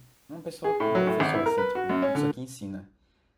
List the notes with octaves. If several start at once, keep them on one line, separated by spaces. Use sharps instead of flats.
G#4
A2
F#3
A2
G#1
E4
A#4
B4
F#4
F#2
C#4
D3